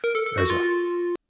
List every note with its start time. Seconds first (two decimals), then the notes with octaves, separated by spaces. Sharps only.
0.04 A#4
0.15 A4
0.26 A4
0.38 F#4
0.50 F4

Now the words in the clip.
Altså,